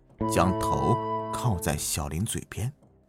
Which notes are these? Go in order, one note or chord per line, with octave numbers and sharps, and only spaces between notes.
A2 A3 B5